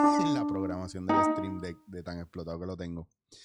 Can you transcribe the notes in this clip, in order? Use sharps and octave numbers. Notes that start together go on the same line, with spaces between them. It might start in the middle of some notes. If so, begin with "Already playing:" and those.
Already playing: D4
D#4